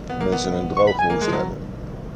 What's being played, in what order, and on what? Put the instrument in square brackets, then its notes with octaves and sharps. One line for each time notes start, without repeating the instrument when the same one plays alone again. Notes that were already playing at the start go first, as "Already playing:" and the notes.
[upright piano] B3
A#3
B3
[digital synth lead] C#6
B5
G#5
[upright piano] A#3
G#3
F3
F#3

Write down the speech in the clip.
mensen een droge hoest hebben.